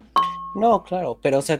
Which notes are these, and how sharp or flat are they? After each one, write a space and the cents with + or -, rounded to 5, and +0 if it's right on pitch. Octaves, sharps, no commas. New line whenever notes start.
C#6 -35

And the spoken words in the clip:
No, claro, pero o sea,